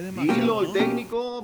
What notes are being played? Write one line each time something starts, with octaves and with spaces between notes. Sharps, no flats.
B2 A#3 C#4 G4
B2 A#3 C#4 G4